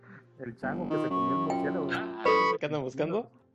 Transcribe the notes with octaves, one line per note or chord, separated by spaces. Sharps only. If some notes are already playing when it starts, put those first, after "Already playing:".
G1
D#3 F4
F#2 C#6
F4 G5
G2 A4 B4 B5 C#6